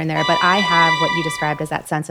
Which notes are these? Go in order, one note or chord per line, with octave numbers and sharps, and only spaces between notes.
B5 D6 B6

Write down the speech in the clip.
and there, but I have what you described as that sense